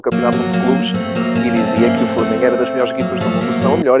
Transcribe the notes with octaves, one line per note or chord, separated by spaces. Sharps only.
F#3 A#3
F#3 A#3
F#3 A#3
A3 C4
F#3 A#3
A#3 C#4
A3 C4
A#3 C#4
A3 C4
A3 C4
F#3 A#3
F3 A3
F#3 A#3
F#3 A#3